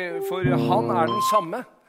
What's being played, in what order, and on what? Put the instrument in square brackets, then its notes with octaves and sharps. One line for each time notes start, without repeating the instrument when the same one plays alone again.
[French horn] G4
[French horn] A#2 [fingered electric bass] D3 C4
[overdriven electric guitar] C6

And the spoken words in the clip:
for han er den samme.